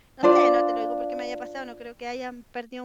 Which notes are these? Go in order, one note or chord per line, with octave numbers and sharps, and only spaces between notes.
D4 F4 C5 D5